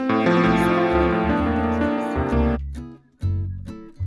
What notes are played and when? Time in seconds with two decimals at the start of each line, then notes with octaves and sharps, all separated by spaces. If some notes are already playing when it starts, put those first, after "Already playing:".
Already playing: C4
0.09 A2
0.26 F3
0.43 A2
0.60 F4
0.77 F4
0.95 F3
1.12 A2
1.29 D4
1.46 A#3
1.64 A#3
1.81 D4
1.98 D4
2.15 C3
2.32 A#3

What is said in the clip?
en el diseño de la vida que quieres.